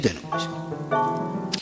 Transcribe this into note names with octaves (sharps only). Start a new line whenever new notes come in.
D#3
E3 C5 E5 G#5 C#6
D#3
D3
B2 G#4 C5 E5 A5 C#6
E3
F#3
G3